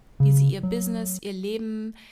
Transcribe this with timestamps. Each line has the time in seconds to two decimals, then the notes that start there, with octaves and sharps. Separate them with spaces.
0.20 C#3
0.63 F#3